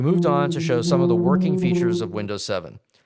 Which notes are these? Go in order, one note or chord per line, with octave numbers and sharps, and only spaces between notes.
F3
E3
F3
F#3
F3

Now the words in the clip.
moved on to show some of the working features of Windows 7.